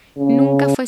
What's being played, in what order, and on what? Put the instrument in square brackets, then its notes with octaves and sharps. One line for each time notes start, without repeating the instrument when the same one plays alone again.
[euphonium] C#3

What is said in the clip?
nunca fue